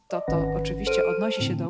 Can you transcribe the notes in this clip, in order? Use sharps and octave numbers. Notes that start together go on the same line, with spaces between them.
D5 D#5
G#1 D#3 C#4 B4 F#5 A#6
A4 C5 F6 D7 D#7
A2 D3 C4